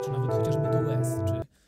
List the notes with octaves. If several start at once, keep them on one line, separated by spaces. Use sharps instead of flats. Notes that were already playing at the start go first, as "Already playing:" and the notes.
Already playing: G4 B4
B2
A2 E4 A4
D3
B2 E4 A4
B2
E4
G2